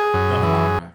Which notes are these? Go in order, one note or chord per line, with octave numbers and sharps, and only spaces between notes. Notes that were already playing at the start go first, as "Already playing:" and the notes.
Already playing: G#4
F#2
E3